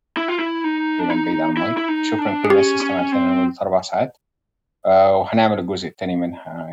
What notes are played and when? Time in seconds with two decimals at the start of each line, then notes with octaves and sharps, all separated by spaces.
0.17 E4
0.28 F4
0.39 E4
0.64 D#4
0.99 D4
1.10 D#4
1.57 E4
1.77 E4
1.88 D#4
2.18 D4
2.45 G#4
2.50 C#4 G4
2.81 C#4
3.12 C4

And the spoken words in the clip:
تقريبا بعيد عن المايك. شكرا لكل الناس اللي استمعت لنا لمدة أربع ساعات. آه وهنعمل الجزء التاني منها.